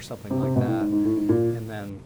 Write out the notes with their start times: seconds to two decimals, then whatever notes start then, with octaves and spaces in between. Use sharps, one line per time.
0.30 C3
0.43 C3
0.56 B2
0.67 A2
0.80 G#2
0.92 G#2
1.05 A2
1.17 G#2
1.29 A#2